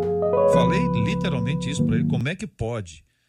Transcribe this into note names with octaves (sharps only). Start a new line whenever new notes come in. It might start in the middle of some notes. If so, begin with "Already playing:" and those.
Already playing: F#2 F3 B3 G#4 F5
D#5
B4
C#5
C#2 C#3 F3 B3 B4
G#2 D#3 F#3 A#3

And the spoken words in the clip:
Falei literalmente isso para ele. Como é que pode